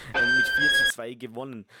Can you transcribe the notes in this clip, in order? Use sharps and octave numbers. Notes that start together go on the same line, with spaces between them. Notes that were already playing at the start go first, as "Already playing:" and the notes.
G6
G#6